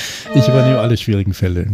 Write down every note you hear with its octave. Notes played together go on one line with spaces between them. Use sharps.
A3 D#5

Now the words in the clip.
Ich übernehme alle schwierigen Fälle.